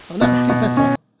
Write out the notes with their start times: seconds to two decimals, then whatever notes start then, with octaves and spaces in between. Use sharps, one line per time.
0.21 B2
0.50 B2
0.77 C#4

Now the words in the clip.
لو ناخذ كل فترة